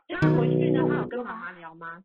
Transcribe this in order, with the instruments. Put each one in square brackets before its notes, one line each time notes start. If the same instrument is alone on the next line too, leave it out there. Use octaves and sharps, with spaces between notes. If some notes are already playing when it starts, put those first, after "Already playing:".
[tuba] B1 [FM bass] D#3